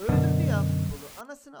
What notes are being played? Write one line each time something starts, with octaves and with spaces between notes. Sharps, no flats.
F#2 B2 D3